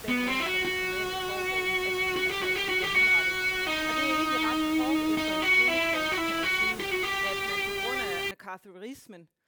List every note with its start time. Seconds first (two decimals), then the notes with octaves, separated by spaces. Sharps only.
0.09 B3
0.27 C4
0.40 E4
0.46 F#4
0.65 F#4
2.16 F#4
2.30 G4
2.42 F#4
2.56 G4
2.69 F#4
2.82 G4
2.94 F#4
3.67 D#4
5.17 D#4
5.42 F#4
5.68 E4
5.93 D#4
6.12 F#4
6.17 E4
6.43 F#4
6.80 G4
6.91 F#4
7.03 G4